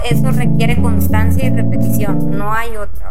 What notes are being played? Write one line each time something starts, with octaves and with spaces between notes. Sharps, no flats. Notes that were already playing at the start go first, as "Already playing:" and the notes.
C#3 E3 A3
C#3 E3 A3
F2 E3 G3 C#4
F2 E3 G3 C#4
A#2 F3 A3 C#4
A#2 F3 A3 C#4
C#3 E3 A#3 D4
C#3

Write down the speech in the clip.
eso requiere constancia y repetición, no hay otra.